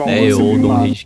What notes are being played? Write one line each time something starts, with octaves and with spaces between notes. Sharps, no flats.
A#3
G#2 C4
A#3
G#2 C4
D4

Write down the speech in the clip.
romance, eu dou um rage